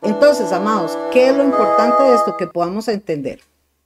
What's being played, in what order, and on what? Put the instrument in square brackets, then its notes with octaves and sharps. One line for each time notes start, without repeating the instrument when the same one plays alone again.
[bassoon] E3 [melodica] D4
[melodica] G#4 D#5